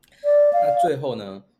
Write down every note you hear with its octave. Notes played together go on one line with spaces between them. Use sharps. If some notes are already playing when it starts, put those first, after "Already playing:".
D5
F5